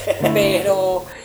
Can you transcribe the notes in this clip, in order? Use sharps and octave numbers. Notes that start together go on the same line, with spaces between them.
D3 A3 E4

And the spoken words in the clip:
Pero,